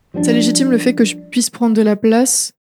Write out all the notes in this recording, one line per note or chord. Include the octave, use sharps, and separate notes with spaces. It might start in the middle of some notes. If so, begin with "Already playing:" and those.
F3 G3 C4 D4